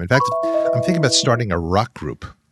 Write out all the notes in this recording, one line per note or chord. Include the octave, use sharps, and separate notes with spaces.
B5
B4 C#6
E5
E4 E5
D#5
B4 E5
E4
B4